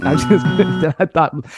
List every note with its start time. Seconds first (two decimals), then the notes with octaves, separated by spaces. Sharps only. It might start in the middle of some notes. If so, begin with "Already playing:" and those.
0.02 F#6
0.14 B2 E6
0.45 F#3 F#6